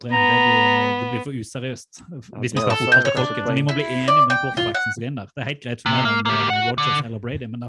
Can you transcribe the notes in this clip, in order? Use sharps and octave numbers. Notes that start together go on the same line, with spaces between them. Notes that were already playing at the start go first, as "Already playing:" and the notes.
B3 A#5
D#6
A4
G6
C#5
D4
E4
D5
G5
F4
F#5
C3
A#3
A#3 G4
F#4 F#5
D3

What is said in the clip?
tre. Det blir, det blir for useriøst hvis vi skal ha fotball til folket. Så vi må bli enige om den quarterbacken som skal inn der. Det er helt greit for meg da, om det er Rogers eller Brady, men der